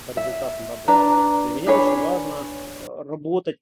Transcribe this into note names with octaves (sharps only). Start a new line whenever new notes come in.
E5
D4 B4 A#5
D4 G#4 B4 C#5